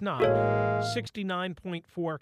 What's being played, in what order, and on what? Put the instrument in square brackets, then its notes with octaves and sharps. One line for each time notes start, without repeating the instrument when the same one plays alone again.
[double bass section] A1 E3 A#3 [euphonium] G#3 [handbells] F#4 A4 C#5 [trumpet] F5